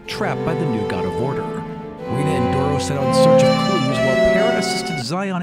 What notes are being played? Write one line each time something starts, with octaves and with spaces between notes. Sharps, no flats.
C3 G3 B3 A4
E2 D3 A3
F#2 D3 F#3 C4 B4
C3 E3 A3 C4 C5
D5
D2 C3 F#3 E5
F#5